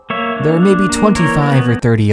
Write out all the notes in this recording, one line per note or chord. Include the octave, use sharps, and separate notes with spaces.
A#3 C#5 E5
D4
D4
A#3
E3 A#4 C#5
B3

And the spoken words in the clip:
There are maybe 25 or 30